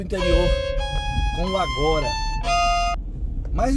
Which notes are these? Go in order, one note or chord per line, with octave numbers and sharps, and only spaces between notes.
C5 C#5
G#5
C6
A5
F5 D#6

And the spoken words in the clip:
interior, com o agora. Mais